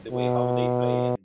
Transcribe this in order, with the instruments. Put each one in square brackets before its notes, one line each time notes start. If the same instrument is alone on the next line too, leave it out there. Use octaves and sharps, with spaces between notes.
[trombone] B2